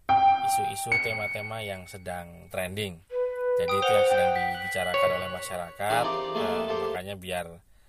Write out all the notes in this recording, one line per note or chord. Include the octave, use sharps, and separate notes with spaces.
G5
C#7
B4
G5 D#6
C5 F#5 F7 G7
G5
B6
F#6 F#7
C#5
E3 D4 F4 G#4 A#4 D5
C4 D#4 F4 G4 D5
A3 A#3 F4 G#4 A4 E5
F4 G4 A4 C5